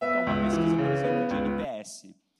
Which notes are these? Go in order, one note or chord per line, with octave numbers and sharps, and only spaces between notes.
B3 E5
C#2
E3
C#3
B3
C#2